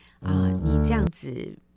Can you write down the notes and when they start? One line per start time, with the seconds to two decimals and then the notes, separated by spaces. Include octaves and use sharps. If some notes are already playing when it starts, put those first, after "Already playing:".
0.24 F#2
0.63 D2